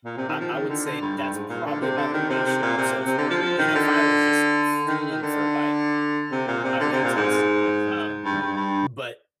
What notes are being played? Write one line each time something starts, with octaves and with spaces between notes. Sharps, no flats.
A#2
C3
D#3
F3
D#3
D3
D3
G2
G2
G#2
A#2
D3
C3
D3
D#3
C3
C3
A#2
C3
C3
D3
F3
F3
D#3
D3
D#3
D#3
D3
C3
A#2
C3
D3
C3
A#2
G#2
G2
G2
G2